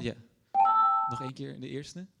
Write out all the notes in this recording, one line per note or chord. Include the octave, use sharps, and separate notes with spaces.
G5
A5
E6